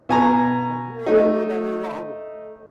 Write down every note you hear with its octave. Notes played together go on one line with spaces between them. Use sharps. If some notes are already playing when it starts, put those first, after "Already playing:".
B2 G#5 A#5
A3 D#4